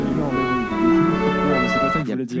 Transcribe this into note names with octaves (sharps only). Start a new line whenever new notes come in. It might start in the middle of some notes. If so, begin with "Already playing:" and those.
Already playing: E3 G#3 B3
F#4
F#3 A3 D4 E4
A4
E5